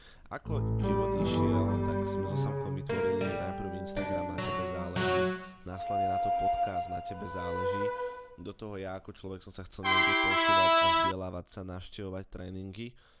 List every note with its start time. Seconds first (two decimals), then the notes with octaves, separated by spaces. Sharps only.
0.46 A1
0.81 G3
1.17 G1 E3
1.65 G3
2.29 C#3
2.89 A#3
3.21 G3
3.97 D4
4.38 F#3
4.96 F#3
5.77 F5
7.15 B4
9.84 E4 G4 G5 C6
10.29 E4